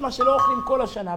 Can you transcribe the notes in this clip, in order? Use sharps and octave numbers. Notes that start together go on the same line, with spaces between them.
D#6
C#6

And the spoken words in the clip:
מה שלא אוכלים כל השנה,